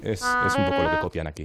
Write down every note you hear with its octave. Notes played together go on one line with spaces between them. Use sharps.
B3
C#4
C#4
D#4